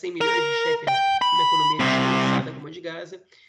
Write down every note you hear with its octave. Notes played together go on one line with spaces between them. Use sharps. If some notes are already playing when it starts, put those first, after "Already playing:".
A#4
G5
B5
C2 C3